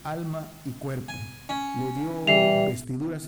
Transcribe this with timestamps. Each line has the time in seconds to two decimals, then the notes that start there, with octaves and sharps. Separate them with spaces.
1.09 G#5
1.49 C#4
2.27 E3 G3 C7 F7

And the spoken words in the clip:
alma y cuerpo. Le dio vestiduras,